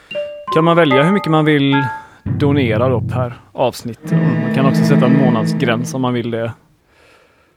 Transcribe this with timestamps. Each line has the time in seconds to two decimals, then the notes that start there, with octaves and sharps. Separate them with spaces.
0.11 D5 F7
0.48 F#4 C6
0.90 D5 G#5 A5 D#6 B6 C7
1.72 A5 F6 G#6
2.26 G2 B2 E3
4.04 D#3 E3 A3